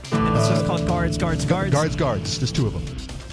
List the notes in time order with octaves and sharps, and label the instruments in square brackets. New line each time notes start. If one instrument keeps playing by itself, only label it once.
[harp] A2 D3 E3 D4